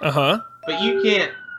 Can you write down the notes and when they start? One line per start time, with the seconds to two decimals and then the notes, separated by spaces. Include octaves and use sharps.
0.63 E5
0.72 G#5
0.81 G4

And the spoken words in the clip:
Uh huh. but you can't.